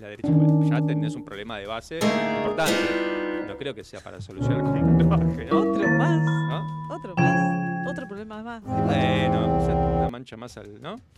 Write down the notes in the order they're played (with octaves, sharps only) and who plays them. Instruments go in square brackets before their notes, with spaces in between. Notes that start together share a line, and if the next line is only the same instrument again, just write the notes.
[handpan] D#3 C#4 D4
[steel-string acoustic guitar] D3 A3 A#3 D#4 G#4 A#4
G3 B3 D4 D#4 F4
[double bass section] D2 B2 D3 C#4
D#2 E3 B3
[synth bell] G3 E4
[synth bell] D#3 A6 [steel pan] A#3
[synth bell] B5
[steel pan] C#3 F3 [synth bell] G5 G#6
[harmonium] E2 C4 [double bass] G#2
[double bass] C2